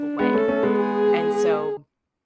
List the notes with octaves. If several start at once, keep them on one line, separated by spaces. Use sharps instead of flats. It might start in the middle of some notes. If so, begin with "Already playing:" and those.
Already playing: D4
G#3 B3
A3 C#4 A4
A3 C#4
G#3 B3
G#4